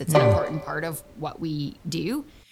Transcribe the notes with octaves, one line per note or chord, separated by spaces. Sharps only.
G4 C#5 D5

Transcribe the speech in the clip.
It's yeah. an important part of what we do.